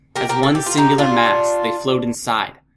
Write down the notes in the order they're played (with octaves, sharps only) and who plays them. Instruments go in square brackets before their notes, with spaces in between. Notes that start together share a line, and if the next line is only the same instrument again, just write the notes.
[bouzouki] G4 A#4
G4 A#4
A4
G4
F4
D#4 G4
D4 F4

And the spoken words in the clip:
As one singular mass, they flowed inside.